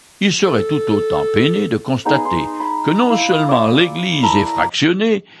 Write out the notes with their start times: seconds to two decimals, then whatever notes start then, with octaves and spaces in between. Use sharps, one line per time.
0.46 A4
2.05 B3 D#4 G#4
2.25 C6
2.60 B5
3.10 E4 F5
3.49 D5
4.22 E4 A#4 A5 B5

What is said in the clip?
il serait tout autant peiné de constater que non seulement l'Église est fractionnée,